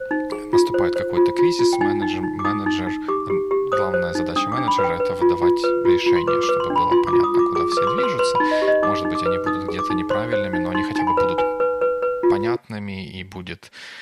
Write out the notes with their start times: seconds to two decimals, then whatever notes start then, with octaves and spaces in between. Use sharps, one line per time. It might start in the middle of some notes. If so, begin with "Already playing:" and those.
Already playing: C5
0.11 D#4
0.32 G#4
0.53 F4
0.74 C5
0.96 C5
1.17 F4
1.39 F4
1.59 F4
1.73 G5
1.81 D#4 G#5
2.02 D#4
2.23 D#4
2.39 D6
2.45 D#4 D#6
2.66 D#4
2.87 D#4
3.08 G4 D6
3.30 G4
3.51 G4
3.72 C5 D#6
3.94 C5
4.15 D#4
4.36 D4 D#6
4.52 D6
4.58 D4
4.68 B5
4.79 B4
4.84 G5
5.00 B4
5.21 F4
5.42 F4
5.64 B4
5.85 F4
6.06 F4
6.16 C6
6.27 B4 D6
6.44 D6
6.49 B4
6.60 C6
6.70 D4
6.76 B5
6.91 F4 C6
7.07 D6
7.13 F4
7.24 D#6
7.34 F4 D6
7.55 G#4 D6
7.72 D6
7.77 B4
7.83 D6
7.87 C6
7.98 B4
8.04 C6
8.19 B4 C6
8.35 D#4 B5
8.51 D#5
8.62 G4
8.67 D#5
8.83 D#4 D6
9.05 D#4
9.15 D6
9.26 B4
9.46 D#4 D#6
9.68 G#4
9.79 D6
9.90 D#4
10.10 C5 C6
10.33 C5
10.53 D#4
10.75 D#4 C6
10.96 D#4 G#5
11.07 B5
11.17 B4
11.38 B4 G#5
11.60 B4
11.81 B4
12.02 B4
12.23 F4